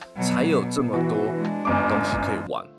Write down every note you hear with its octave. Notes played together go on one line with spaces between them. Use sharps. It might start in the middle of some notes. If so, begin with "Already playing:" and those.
B2 F#3
B2
E3 F#4
G#3 D4
G1 F#2 D6